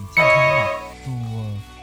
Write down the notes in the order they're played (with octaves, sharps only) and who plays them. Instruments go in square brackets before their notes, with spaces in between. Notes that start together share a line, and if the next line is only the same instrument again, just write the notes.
[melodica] E4 [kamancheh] C#5 D#5 [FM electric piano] C#7